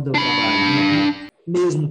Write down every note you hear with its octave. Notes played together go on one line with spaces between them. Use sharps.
D4 B5